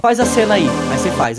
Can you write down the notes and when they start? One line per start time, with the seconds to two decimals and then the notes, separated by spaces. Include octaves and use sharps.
0.21 E2 C3 G#3 B3 D4 C5
0.68 D5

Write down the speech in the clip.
faz a cena aí. Aí você faz.